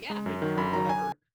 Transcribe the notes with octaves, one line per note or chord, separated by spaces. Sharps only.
G#3
F#2
D#3 F#3
F#2 B5
D#3 F#3 A#5
G#5